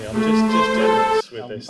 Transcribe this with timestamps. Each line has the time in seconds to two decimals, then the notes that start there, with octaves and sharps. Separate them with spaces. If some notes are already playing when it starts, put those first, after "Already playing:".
0.13 A3
0.50 C5
0.80 A4